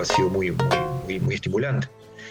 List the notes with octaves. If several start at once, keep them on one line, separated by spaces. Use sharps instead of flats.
C5 D#5 A#5
A#4
F4 F#4 C5